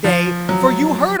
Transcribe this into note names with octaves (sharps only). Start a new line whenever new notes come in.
F3
F#3